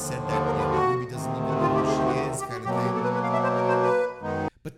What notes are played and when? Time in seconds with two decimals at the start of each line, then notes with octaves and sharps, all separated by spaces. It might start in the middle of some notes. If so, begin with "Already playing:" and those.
Already playing: D#2 D3 F3
0.32 A4
0.46 A#4
0.58 B4
0.71 F#4
1.09 D2 C3 D#3
1.49 F#4
1.61 F4
1.75 G4
1.87 G#4
1.97 G4
2.07 F#4
2.17 F#4
2.39 G4
2.53 F#4
2.65 B2 F#3 A#3 G4
2.75 F#4
2.84 G4
2.94 A4
3.03 B4
3.14 B4
3.23 F5
3.33 E5
3.43 C5
3.55 A#4
3.68 C5
3.82 B4
4.20 F#2 D#3 G#3 B3 D#4